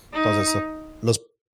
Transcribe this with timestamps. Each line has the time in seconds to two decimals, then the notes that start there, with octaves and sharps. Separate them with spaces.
0.13 D#4